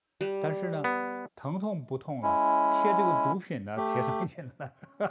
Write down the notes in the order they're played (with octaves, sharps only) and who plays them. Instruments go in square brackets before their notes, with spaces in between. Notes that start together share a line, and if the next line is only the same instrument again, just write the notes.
[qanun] G3
[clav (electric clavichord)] B3
[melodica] G#3 C#4 E4
A3 G4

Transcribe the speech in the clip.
但是呢，疼痛不痛了，贴这个毒品呢贴上瘾了。